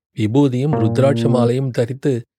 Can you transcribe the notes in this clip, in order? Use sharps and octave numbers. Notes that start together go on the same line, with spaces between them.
A#2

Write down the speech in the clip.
விபூதியும் ருத்ராட்ச மாலையும் தரித்து